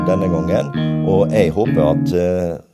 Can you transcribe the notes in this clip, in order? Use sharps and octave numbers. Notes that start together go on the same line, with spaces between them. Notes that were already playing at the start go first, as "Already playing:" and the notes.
Already playing: F2 D#3 F4
D#2 D#3
D#2 C#3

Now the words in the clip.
denne gangen. Og jeg håper at eh,